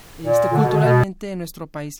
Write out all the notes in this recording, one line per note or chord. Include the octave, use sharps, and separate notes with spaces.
A#2
D3
B2
D3
B2